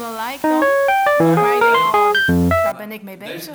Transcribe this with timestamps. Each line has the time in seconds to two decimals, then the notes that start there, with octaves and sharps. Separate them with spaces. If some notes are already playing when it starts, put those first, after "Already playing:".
0.44 D#4
0.62 C#5
0.88 G5
1.06 D5
1.20 E3
1.37 G#4
1.61 A#4
1.74 C6
1.94 G#4
2.15 G6
2.28 F2
2.51 E5